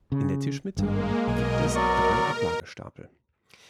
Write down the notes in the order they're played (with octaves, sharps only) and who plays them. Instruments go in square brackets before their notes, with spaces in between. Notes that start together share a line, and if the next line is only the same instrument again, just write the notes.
[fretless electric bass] C#3
[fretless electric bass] G#1 G2 [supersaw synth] G#3 A#3
[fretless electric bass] B1 [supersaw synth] B2 A#4 D#5 [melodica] G#5
[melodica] F#3 D5 C#6 [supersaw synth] A#4